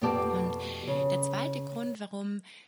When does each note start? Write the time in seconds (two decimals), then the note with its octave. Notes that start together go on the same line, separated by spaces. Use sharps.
0.01 F2 B2 B3 G4 D5 A5
0.87 C#3